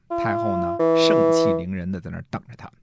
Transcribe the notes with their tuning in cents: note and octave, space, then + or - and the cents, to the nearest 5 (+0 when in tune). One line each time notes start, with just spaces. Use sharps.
F4 -40
E3 -10